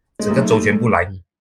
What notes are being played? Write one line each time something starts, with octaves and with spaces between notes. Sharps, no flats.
G#3
F#3 A3 A#3 D#4 G4